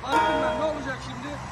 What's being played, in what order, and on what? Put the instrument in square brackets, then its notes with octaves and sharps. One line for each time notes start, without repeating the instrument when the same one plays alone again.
[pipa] G#3 E4 F4 A#4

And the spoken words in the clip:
Baktım ben ne olacak şimdi?